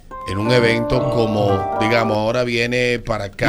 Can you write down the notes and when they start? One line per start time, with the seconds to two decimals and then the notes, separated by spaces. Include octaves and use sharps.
0.11 C5
0.45 D4
0.91 D#3 E5 C#6
1.48 G4 E5 F#5 D6
1.72 G3 A#3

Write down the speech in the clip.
en un evento como, digamos, ahora viene para acá.